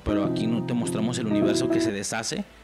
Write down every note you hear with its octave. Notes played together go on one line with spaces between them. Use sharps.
D#4
C3 F3
C3 F3
D#4
B2 F#3 E4
E4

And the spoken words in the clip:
pero aquí no te mostramos el universo que se deshace